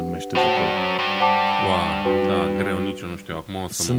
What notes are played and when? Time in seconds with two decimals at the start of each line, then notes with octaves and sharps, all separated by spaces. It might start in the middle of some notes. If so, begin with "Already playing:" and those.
Already playing: D4 G4 B4 F#5
0.35 A2 F#4 C5 F#5 A5
0.57 G2
0.77 F#2
0.99 G2
1.20 C5 F#5 A5 D6
2.05 D4 F#4 B4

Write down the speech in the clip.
numește jocul ăla. Wow, da, greu, nici eu nu știu. Acum o să sunt,